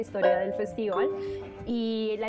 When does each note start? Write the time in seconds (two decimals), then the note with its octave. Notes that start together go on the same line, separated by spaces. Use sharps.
0.22 C5 D5 F5 B5
0.92 G4 D#6